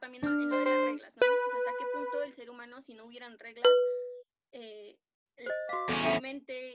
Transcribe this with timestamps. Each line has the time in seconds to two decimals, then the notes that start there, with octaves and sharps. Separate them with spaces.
0.22 D4 F6
0.52 C5
0.65 C5
1.22 B4
3.65 B4
5.46 C5 D#5
5.69 F#4 F5 D6
5.89 E2 C#4 A4
6.04 D4 F4 A4 E5